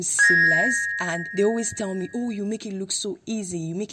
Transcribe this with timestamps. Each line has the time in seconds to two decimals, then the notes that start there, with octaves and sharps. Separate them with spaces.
0.19 G#6 A#6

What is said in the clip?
seamless and they always tell me, oh, you make it look so easy, you make